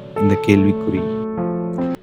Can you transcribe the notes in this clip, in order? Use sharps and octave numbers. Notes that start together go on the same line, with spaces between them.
A4
A3
A3
F3
C4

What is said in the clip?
இந்த கேள்விக்குறி.